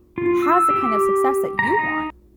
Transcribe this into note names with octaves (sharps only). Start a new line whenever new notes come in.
F4
E6
G4
A#5
D#4